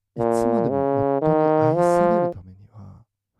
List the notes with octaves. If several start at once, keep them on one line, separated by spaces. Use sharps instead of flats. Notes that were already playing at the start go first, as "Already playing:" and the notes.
A#2
C#3
D#3
F3